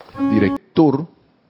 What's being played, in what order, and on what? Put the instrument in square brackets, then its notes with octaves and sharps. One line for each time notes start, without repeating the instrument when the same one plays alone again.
[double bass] C#4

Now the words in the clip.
director.